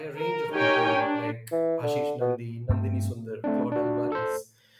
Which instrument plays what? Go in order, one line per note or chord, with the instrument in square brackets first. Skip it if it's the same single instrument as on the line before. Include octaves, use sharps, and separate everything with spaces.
[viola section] A#4
D#4 G4 A#4 C#5 G5 G#5
D4
[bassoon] E3
D3
B2
[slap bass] G2 A3 C4
[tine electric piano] A3 C4 D4
D4 F#4
A4 C5